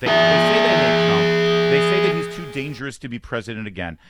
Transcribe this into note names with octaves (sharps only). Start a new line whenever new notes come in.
G#4 E5